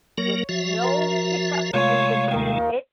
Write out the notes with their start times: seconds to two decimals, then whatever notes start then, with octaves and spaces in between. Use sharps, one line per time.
0.18 F#3 A#3 A#4 C#5
0.49 F3 F#4 E5
0.84 A#4
1.74 C3 G#3 A3 F4 C#5 G#5
2.31 D#2 D#3 A#4 F5 G5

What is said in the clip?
with no hiccups in between it